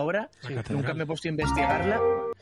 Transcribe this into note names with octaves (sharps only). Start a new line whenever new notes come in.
C#2 D3 A#5 D6 F6
C#4 F4 A5 A#5
F#2 C4 G4
A#4 D6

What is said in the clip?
obra. La. Nunca me he puesto a investigarla,